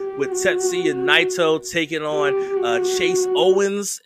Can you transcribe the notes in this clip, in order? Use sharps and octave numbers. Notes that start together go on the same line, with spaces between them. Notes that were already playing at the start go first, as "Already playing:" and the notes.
Already playing: G4
F#4
G4
F#4